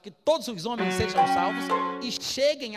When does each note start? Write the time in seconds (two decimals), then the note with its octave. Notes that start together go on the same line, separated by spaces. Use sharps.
0.77 F#3
1.16 F#3 C#4 C#5 G5 B5
1.69 A4 C5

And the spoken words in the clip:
que todos os homens sejam salvos e cheguem